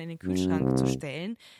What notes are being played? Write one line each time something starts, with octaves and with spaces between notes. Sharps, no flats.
F#2
C2